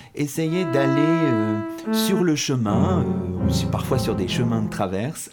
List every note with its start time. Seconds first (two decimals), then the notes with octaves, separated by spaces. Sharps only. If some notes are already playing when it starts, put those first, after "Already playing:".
0.51 E4
1.86 A3
2.67 F#2 C3 D#3 F#3 G3 A3
3.37 E2 A2 C#3 F#3 G3 C4
3.86 A#1 E2 A2 F#3 G#3 C4
4.25 B2 E3 F3 G#3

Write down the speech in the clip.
essayer d'aller euh, sur le chemin, euh, ou parfois sur des chemins de traverse,